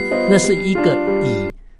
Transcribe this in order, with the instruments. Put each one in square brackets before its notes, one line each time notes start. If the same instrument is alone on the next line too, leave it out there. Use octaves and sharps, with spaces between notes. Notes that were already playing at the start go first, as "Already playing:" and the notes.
Already playing: [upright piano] G3 B3 F4 [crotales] C7
[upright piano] B3 F4 C5 D#5
G3
D4 F4
G3